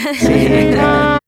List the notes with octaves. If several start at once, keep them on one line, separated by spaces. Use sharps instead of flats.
C#2 B2 G#3 C4 E4
D#4
D4